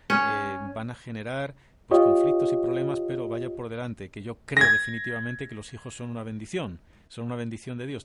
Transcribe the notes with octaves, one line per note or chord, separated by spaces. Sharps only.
C#4
F4 G4 C#5 D#5
G#6 A#6